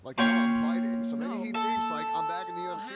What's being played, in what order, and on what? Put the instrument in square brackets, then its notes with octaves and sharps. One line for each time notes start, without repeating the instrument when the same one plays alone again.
[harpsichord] A#2 A#3 C#4 [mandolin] C#5 G5 C6
[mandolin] A4